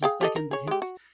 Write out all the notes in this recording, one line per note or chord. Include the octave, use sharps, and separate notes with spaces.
G#4 F5 G5
G4 A4 D#5
A#4
G#4 C#5
G#3 G4
F#4